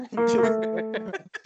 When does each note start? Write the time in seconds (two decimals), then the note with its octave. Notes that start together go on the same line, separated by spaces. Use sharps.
0.17 A#3
0.38 A#3
0.43 A3